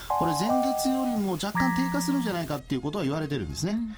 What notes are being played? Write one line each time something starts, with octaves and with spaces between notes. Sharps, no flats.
D5 F#5 G#5 A5 C6
D#5 F#5 G5 D6
F3 A#5 D6 G#6 A#6 B6